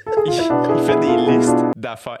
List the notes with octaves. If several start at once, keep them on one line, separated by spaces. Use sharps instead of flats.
A4
G#4
F4
E4
B2 B3 D4
E4 G#4
E4 G#4
F4 A4
B2 E4 G#4
D4 F4